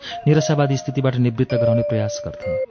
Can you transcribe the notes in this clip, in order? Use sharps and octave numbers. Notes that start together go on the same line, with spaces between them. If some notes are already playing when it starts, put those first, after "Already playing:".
F5
D#5
D5
C5